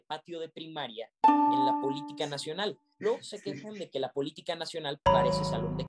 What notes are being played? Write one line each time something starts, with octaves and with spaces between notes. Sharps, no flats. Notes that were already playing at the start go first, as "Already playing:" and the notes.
D4 A5
G#1 F#3 C#5 A#5 B5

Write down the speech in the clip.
patio de primaria en la política nacional. Luego se quejan de que la política nacional parece salón de